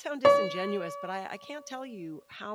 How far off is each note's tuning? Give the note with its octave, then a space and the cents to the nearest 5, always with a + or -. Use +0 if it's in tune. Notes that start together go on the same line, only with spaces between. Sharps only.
C#5 +45